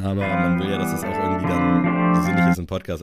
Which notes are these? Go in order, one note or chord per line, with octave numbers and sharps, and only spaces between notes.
F3 C4 F4 B4
E3 G3 B3
A3 D4 A4
D3 F3 C4 F4 B4
F3 A3 D4 G4 C5
F3 C4 F4